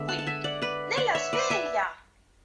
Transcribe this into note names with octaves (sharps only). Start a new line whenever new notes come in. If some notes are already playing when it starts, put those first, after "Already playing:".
Already playing: D3 G#3 B3 D5 E5
F#5 A5
A5
E5 G#5
D5 F#5
B4 D5
D5 F#5
C#5 E5
B4 D5
E5 G#5